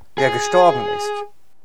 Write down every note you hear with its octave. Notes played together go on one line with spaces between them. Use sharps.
G#4